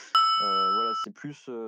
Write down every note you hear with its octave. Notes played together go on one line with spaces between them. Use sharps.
E6